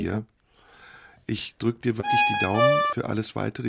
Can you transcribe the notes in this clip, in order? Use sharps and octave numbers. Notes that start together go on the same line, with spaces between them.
G#5
D5